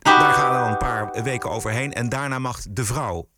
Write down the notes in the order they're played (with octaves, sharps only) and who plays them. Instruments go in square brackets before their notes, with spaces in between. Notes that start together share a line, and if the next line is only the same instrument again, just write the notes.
[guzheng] D#4 F#4 G4 B4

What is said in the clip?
Daar gaan dan een paar weken overheen en daarna mag de vrouw.